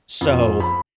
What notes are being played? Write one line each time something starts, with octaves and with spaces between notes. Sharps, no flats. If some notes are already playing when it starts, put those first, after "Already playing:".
F2
B5